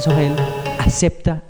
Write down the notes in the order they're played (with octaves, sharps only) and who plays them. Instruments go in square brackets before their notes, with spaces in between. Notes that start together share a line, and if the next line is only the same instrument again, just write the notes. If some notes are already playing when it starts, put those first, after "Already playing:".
Already playing: [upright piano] D5
[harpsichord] C#3
C#3
C#4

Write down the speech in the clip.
Sorel acepta